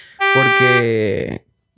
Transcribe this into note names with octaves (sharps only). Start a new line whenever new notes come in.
G4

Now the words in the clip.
porque